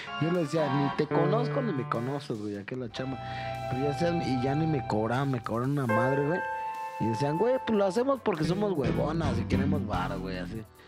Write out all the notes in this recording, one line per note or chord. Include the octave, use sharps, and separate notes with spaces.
G#3 C#5 F5 F6
D4
F3 G3 A#3 C#4 G5 B5
D3
F#1 B1 E5 G5
C5 A5
E3
A1 D#3 F#3 A3
G#1 F#2 E3 A#3
F#2 G3 C4
F1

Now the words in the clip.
yo le decía, ni te conozco ni me conoces, güey, aquí la chama. Pero ya sean, y ya ni me cobraban, me cobraron una madre, güey. Y decían, güey, pues lo hacemos porque somos huevonas y queremos bar, güey, así.